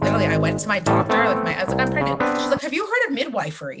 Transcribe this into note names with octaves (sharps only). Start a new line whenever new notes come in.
G#1 G#3
A1 A2 E3 G3 A5
A3 B3 C4
C2
C#3
B3 C4 D4 B4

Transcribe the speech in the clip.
Literally, I went to my doctor, like my I was like, I'm pregnant. She's like, Have you heard of midwifery?